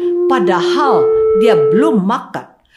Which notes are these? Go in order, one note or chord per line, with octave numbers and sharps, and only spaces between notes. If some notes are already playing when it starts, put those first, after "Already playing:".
Already playing: F4
A4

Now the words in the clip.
padahal dia belum makan,